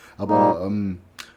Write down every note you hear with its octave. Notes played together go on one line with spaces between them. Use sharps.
A#2 G3 A#3 D#4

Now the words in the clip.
aber ähm,